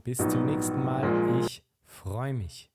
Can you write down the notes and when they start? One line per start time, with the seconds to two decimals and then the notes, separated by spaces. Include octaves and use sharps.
0.19 A#1 G#2 F#3 B3 D#4
1.03 A#1 A#2 F3 G#3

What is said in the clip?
Bis zum nächsten Mal. Ich freue mich.